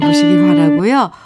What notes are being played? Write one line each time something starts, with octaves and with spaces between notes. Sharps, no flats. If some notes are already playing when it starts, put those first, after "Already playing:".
D4